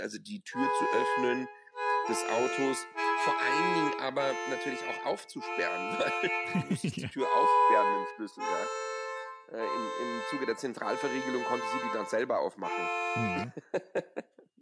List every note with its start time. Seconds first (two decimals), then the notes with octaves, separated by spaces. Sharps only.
0.54 G#4 B4
1.75 G#4 B4
2.05 F4 A4
2.96 E4 G#4
3.16 E4 G#4
3.36 E4 G#4
4.17 F4 A4
5.37 F4 A4
7.19 G#4 B4
8.39 A4 C5
9.60 A4 C5
10.81 A4 C5
12.62 F4 A4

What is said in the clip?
also die Tür zu öffnen des Autos, vor allen Dingen aber natürlich auch aufzusperren, weil du musst die Tür aufsperren mit dem Schlüssel, ja. Äh, im, Im Zuge der Zentralverriegelung konnte sie die dann selber aufmachen. Mhm.